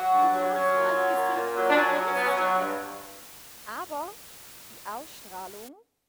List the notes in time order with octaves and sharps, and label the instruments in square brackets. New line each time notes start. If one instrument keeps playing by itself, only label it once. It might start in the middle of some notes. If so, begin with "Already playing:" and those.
Already playing: [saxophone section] F#3 F#4
G2
F#3
F#3 C#4
A#2
F#3
A#2
A#2
F#3
D4
F#3 C#4
F#3
C#4
F#3 B3
C#4
F#3
G2